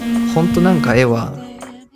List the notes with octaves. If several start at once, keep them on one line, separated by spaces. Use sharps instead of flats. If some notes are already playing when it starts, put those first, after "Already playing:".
Already playing: A#3
A#3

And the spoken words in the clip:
ほんとなんか絵は、